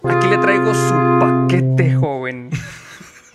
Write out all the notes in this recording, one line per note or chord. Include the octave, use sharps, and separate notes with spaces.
C3 F4 G#4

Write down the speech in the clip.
Aquí le traigo su paquete, joven.